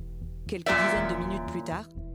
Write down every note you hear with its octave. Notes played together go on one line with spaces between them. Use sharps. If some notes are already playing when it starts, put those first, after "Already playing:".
F#2 A#2 D5 E5